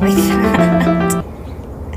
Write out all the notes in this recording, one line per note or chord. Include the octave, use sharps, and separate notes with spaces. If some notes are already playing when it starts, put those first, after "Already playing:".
G3 G4
E3
G4
A3
F3 E4
E4
E4
G4